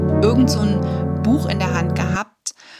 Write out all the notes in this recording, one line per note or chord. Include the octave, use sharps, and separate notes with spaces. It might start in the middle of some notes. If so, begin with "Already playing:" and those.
Already playing: F2 D3 F#3 A3
D#4
D4
C4
B3